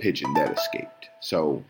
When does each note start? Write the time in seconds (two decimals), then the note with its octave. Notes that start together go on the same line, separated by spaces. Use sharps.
0.24 B5
0.35 A5
0.46 F#5
0.57 E5